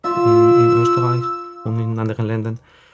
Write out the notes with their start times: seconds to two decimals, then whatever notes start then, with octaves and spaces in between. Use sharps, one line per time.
0.04 F4 E6